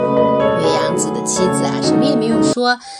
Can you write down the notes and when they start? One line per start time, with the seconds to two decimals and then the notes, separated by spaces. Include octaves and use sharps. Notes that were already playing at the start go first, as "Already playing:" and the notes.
Already playing: C#3 F#3 A3 B4 D#5
0.16 B4 D#5
0.40 B2 G#3 A4 C#5
0.59 C#5
0.63 G#4 B4
0.88 D#3 F#3 A3
1.36 C#3 F#3 A3 A4 C#5
1.83 D#3 A3 D#4 F#4
2.31 C#3 F#3 A3 D#4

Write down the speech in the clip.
岳阳子的妻子啊，什么也没有说，